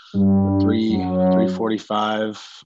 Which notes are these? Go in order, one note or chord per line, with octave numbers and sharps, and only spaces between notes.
G2 G3
F#2 F#3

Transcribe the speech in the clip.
a three, 345.